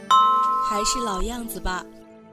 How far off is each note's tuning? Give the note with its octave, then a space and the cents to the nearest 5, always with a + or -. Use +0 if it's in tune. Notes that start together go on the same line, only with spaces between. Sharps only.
C6 +5 E6 -20